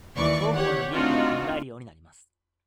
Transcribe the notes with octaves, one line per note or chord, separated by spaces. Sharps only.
D#2 E3 D5 C#6
G4 C#5 F#5
A3 C4 D4 D#4 F4 F#4